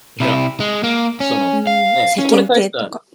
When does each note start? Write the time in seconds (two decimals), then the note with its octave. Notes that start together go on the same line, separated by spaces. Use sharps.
0.20 C3 E4
0.60 G#3
0.84 A#3
1.20 C#4
1.67 F5
2.18 C#4